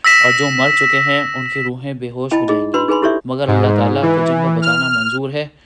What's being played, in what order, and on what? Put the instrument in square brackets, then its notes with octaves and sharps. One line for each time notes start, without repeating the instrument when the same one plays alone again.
[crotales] E6 A#6 B6 E7
[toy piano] E4 D#5 G5 A5 B5
D#4 G#4 D#5
D4 F#4 B4 B5 C6
D#4 G#4 B4 G#5 B5 C6
E4 G4 A4 C#5 D5 E5
[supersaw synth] G#2
E3
F6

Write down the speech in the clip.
اور جو مر چکے ہیں، ان کی روحیں بے ہوش ہو جائیں گی۔ مگر اللہ تعالیٰ کو جن کا بچانا منظور ہے،